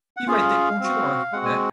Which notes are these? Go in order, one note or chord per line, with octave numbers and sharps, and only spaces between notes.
F#5
C#4 F4 G#4 F5
C4 F#4
G#3 C4 F#4 F#5
G#5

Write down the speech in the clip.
e vai ter que continuar, né?